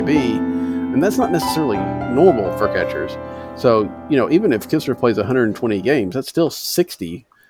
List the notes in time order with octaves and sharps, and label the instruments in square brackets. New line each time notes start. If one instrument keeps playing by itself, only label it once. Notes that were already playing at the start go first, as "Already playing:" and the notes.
Already playing: [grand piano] F2 C3 E3 B3 A4
A4
G5
B5
A5
E2 B2 G3 D4 G5
F5
E5
C5
D5
C5